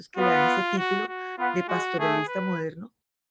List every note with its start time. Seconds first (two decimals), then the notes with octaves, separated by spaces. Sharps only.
0.17 B3 F4
0.78 F#4
1.09 F#4
1.38 B3 F4
1.68 G#3 F#4
1.99 A3 G#4
2.28 B4